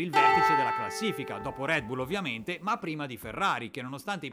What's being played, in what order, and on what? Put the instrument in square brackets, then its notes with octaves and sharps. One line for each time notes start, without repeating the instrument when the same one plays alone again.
[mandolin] G4 A4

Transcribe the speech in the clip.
il vertice della classifica, dopo Red Bull ovviamente, ma prima di Ferrari, che nonostante i